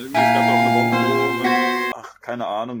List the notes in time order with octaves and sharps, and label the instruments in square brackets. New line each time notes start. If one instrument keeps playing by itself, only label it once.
[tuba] A#2 [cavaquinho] E4 G5 [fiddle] F5 [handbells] G#5 A#5
[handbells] B3 [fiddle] C5
[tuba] B3 [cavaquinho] F#4 [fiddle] C5 [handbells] G#6 B6